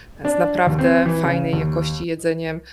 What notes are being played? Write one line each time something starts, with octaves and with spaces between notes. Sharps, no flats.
D4
D#2
C4
E3
C#3
D#2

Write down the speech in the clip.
z naprawdę fajnej jakości jedzeniem.